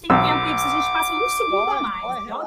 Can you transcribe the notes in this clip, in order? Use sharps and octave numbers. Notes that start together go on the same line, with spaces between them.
B1 D6 E6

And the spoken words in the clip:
tem Sim. tempo aí, se a gente passa um segundo pode, a mais. Pode, olha